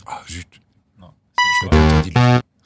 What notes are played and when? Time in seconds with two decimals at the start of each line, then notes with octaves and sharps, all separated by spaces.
1.38 B5
1.72 D#2
2.16 B2